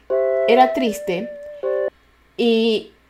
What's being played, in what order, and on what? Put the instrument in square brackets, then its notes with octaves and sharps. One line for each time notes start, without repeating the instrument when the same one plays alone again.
[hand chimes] G4 C5 [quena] E5
[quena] D5
[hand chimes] G4 C5 [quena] D5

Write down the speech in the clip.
Era triste. Y